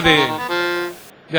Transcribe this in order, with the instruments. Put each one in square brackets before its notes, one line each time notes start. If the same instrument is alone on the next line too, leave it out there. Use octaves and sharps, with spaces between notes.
[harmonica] C4
D#3
D#3
B3
F3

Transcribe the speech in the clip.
de, de